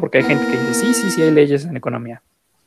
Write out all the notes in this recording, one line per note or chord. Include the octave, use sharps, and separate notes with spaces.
A#3 B3 E4 A#4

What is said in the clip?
Porque hay gente que dice, sí, sí, sí hay leyes en economía.